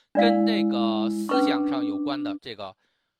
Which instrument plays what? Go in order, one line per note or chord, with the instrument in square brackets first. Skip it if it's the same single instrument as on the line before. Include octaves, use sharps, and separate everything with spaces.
[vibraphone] G#3 E4 [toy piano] D4 D5 F5
[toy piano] C#4 B4 C#6 [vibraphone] D4